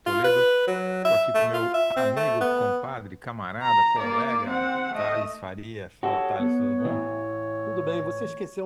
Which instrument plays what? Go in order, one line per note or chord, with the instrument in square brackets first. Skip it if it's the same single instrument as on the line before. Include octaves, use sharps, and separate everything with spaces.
[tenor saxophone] F4
B4
F#3
E5
A3
F4
E5
C4
A3
B3
[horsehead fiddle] A#5
A#3 D5
C4 F#5
A3 D#5
[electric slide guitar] F#4 G4 A4 [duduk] C#5
[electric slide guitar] B3
A2 E3